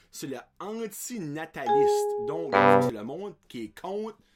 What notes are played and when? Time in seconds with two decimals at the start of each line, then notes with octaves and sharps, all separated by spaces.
1.66 G#4 G#5
2.52 G2 C3 B3 B4